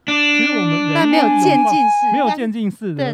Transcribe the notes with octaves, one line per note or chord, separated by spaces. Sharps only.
D4
G#5